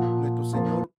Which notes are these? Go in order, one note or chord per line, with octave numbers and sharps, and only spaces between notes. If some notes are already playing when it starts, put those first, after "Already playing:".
Already playing: A#2 F3 A#3 F#5
F2 F3 A#3 F4